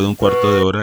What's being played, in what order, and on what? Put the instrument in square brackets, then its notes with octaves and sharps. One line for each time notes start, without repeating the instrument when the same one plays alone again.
[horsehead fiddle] F#4 [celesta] B4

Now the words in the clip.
de un cuarto de hora,